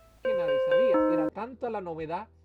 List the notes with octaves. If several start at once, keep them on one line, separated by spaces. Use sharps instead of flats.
C5
C5
C5
D#4